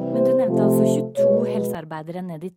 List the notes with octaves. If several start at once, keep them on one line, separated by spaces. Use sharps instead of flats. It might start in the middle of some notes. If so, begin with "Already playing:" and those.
Already playing: C3 E3 G3
C5
C3 F3 A3
B2 G#3 B3 C#5